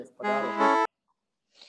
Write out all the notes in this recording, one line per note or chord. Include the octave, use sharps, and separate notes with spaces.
G#3 G#4
E4
C#4 A4